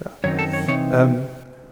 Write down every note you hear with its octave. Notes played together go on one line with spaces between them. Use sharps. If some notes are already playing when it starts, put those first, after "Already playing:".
F#2 D#3 F#3 C4 D#4 C#5
A4
C#5
C3 E3 C4 D#4 C#5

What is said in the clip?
Ja. Ähm,